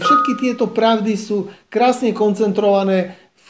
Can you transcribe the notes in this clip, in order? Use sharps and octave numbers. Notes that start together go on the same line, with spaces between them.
C5 D#6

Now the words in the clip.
Všetky tieto pravdy sú krásne koncentrované